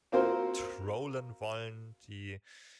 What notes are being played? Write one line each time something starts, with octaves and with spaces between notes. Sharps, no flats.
A#3 C4 F4 F#4 A#4 C5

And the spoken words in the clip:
trollen wollen, die